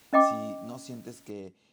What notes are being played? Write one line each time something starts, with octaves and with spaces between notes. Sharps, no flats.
C#4 D#5 G5 D6